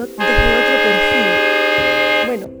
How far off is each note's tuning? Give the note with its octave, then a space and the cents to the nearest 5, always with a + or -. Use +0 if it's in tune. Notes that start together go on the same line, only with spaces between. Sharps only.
D#4 -40 G#4 +0 C5 +20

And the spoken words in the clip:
desde otro perfil. Bueno,